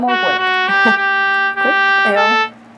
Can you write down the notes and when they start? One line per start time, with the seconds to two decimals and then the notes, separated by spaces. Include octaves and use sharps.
0.08 F#4
0.39 F#4
0.68 G4
0.97 G4
1.57 G4
2.16 A4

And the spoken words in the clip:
mal gut. gut. Ja.